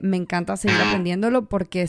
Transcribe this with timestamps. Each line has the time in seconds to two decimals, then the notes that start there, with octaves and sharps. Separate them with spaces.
0.68 G#2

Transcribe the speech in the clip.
me encanta seguir aprendiéndolo porque